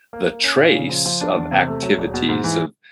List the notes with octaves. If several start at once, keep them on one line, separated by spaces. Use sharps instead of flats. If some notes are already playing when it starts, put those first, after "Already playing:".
A#3
A#3
C#4
A#2
C#3
F3
F3
D4
E2
C3
A3
F#3
E1
B2
G#2
E3